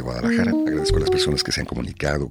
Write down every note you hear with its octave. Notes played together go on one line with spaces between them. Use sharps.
A#3
D#4
G4
F#4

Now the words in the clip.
Guadalajara. Agradezco a las personas que se han comunicado,